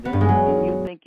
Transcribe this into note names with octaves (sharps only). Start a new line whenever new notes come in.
B3
G2
G#3
F#3